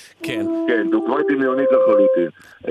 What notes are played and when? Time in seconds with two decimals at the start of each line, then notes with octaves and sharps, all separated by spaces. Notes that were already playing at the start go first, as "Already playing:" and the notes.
0.22 E4
0.95 G4
1.42 C5